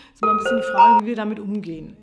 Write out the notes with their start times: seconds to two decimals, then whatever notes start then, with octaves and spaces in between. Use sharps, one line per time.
0.23 A4
0.45 C5
0.78 A#5